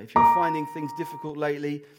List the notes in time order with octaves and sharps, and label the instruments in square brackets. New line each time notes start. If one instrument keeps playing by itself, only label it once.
[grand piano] A#5 D6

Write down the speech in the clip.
If you're finding things difficult lately,